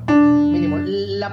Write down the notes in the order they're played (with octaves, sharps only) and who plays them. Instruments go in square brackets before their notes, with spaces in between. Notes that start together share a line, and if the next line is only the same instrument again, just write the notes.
[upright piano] D4